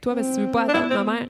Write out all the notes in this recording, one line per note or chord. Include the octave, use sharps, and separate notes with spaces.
C4
D4
B3 E4
C4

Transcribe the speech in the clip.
toi parce que tu veux pas attendre. Ma mère